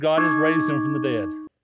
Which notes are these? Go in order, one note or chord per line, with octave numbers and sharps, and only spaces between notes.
D#4 C#6 D6 G#6